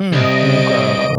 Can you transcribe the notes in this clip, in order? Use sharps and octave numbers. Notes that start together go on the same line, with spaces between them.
C2 C3 D#5 D7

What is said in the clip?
Mm. Nunca,